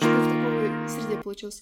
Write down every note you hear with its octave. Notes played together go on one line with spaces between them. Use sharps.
D#3 A#3 F4 A#4